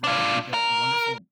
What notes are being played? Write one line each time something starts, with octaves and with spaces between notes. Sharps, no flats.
D4 F4
A#4